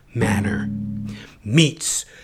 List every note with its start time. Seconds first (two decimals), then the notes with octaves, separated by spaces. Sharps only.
0.21 D1 G#3 C#4